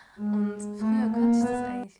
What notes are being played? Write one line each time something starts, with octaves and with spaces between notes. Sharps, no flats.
G#3
A3
A#3
B3